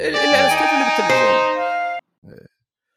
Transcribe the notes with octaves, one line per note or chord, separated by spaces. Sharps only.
D5 G5 G#5
D#4
C5
F5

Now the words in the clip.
اللي على ال stage واللي بالتلفزيون. إيه.